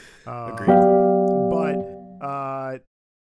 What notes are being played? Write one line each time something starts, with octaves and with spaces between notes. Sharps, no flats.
F#3 B3 G4 D5 F5